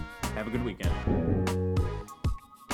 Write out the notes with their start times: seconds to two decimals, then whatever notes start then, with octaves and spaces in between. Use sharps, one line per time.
1.07 E2
1.27 F#2